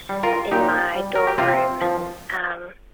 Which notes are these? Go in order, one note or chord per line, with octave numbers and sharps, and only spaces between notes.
G3
F4 A#4
A#2 D#4 G4
G3
A#4
G4
C3 C4 F4
F3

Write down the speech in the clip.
in my dorm room um,